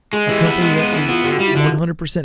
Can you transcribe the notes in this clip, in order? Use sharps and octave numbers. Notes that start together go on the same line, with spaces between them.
G#3 G#4
E3 G4
B3
G#3
B3
E3
B3 F4
D3 G4
F#4
G3
E4
D3 F4